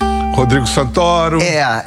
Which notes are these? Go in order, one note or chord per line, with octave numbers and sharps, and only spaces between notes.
C2 A3 G4 G6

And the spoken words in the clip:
Rodrigo Santoro. É,